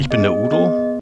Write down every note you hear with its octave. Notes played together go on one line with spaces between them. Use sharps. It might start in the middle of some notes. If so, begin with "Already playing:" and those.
Already playing: B3
G#4 D#5
B3 D#5